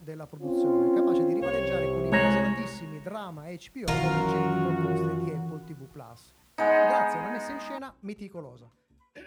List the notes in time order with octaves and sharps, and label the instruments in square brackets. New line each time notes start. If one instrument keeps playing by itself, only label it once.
[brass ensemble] C4 C#4 F4
[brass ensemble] C2 C3 [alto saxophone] C#5
[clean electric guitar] G#3 A#5 [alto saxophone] C#5
[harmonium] F#2 [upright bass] D#3 E3 [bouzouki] F4 A#4 [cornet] F#4
[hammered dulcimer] G#3 B3 D#4